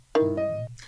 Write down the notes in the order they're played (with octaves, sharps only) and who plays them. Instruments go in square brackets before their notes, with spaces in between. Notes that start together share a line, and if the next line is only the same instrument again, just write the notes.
[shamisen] D#3 [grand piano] E4
[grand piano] D#5